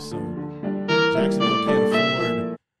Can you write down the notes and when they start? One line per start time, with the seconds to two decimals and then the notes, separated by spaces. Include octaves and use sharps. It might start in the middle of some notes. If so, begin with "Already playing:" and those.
Already playing: D2
0.11 D3 F3
0.37 D3
0.63 G3 D4
0.89 E3 A#4
1.15 G3 A#3 E4
1.41 A2 D5
1.66 G3 D4 A4 D5
1.91 A#2 E5
2.18 F3 A#3 E4